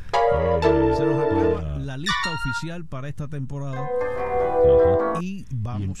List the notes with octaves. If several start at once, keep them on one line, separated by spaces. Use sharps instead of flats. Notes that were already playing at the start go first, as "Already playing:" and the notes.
G#4 A#4 C#5 D5 F5 B5
D4 E4 A4 A#4 A5
B5 C#6 D6 F#6 A6 A#6
A#5 F6
B3 C5
D4 G#4 C5
C3 F#3 B3
E3 G3 B4
C4 E4
A3 A#3 C#4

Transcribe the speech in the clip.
Eh, se nos acaba la lista oficial para esta temporada. Ajá. Y vamos.